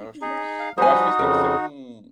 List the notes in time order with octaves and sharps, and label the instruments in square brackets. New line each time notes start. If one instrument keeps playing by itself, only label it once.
[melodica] D#4 G#4
[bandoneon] F5
[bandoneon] F3 G3 B4 [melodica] D#4 F#4 [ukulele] C5 G#5 [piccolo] D#6
[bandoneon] F2 C#3 [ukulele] A#4